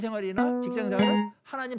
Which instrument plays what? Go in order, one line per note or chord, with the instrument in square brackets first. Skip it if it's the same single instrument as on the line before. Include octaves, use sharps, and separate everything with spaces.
[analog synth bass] B3
[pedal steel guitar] G#3 A#5